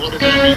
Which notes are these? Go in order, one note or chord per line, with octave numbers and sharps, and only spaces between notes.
C#4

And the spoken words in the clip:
What does that mean?